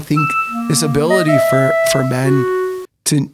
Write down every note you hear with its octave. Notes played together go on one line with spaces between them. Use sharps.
E6
A#3
D#5
E5
F#4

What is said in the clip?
think, this ability for for men to